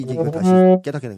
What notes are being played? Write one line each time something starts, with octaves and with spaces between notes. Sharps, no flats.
C3
E3
D3
E3
F#3